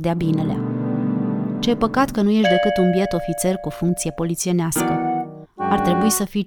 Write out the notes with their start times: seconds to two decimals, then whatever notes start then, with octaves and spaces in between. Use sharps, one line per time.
0.15 B2 D3 D#3 G3 A3 B3
2.44 D5 F5 G#6 C#7 F#7
4.76 D#3 E3 F#3 B3 D5 F#5
5.59 F#2 G#3 D4 F#4 G5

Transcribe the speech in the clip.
de-a binelea. Ce păcat că nu ești decât un biet ofițer cu funcție polițienească. Ar trebui să fii